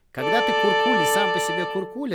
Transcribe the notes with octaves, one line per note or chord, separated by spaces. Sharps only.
A4 D5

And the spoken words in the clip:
когда ты куркули сам по себе куркуль,